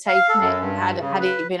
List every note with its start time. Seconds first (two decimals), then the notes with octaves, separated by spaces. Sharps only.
0.07 F5
0.29 A4
0.41 F#2
0.61 G2
1.00 C#3
1.20 B4